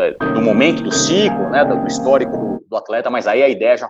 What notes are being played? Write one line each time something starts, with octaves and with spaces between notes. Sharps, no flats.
C2 C3 D#3 A#3 C#4 D#6 G6
C2 C3 D#3 A#3 C#4 D#6 G6
F5 G#5
C2 C3 D#3 A#3 C#4 D#5 G5
F5
F5
C2 C3 D#3 A#3 C#4 D#5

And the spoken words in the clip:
do, momento do ciclo, né, do, histórico do, do, atleta, mas aí a ideia já